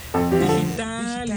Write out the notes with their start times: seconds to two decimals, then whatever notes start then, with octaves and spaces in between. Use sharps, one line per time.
0.14 F2 A4
0.32 G4
0.40 D3 F3
0.49 A4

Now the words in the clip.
Eh, digital, digital.